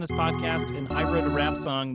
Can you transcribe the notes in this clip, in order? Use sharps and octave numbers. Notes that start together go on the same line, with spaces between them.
E2 B2 F#4 G#4 C6
D#2 D4 F#4 E6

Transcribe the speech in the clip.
This Podcast. And I wrote a rap song